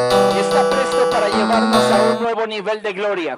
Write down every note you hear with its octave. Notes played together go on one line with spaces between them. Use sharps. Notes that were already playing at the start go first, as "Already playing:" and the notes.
Already playing: B2
E3 G3
E3
E3
E3
E3
E3
A2
A2
B2 A3
B2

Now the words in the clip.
está presto para llevarnos a un nuevo nivel de gloria.